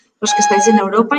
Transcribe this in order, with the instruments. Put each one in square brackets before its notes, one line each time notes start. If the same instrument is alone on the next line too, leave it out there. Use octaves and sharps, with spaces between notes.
[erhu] G#5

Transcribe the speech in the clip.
los que estáis en Europa.